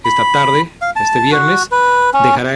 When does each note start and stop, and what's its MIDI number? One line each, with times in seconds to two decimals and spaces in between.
0.05 0.61 83
0.82 0.91 77
0.96 1.30 81
1.32 1.63 66
1.72 2.10 71
2.14 2.35 61